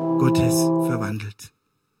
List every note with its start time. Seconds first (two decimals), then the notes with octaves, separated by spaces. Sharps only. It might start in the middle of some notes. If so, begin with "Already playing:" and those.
Already playing: C3 E3 C4 E4
0.39 E4